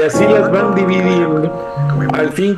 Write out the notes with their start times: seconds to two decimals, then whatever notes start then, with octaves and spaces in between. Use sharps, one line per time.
0.13 C3 F3 A3 C4 C#4 D#4
0.59 A#3
1.04 A#3
1.95 C3 F#3 C4 D#4